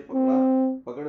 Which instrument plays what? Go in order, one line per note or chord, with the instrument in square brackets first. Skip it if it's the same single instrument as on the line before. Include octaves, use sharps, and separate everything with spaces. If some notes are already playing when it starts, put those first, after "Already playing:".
[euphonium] C4